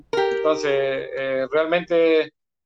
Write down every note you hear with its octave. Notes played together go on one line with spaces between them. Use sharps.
G4 A#4